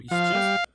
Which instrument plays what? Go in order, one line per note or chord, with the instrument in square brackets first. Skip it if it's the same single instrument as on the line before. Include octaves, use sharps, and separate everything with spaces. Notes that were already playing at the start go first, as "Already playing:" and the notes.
[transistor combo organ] F3 [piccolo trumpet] F5
[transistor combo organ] G3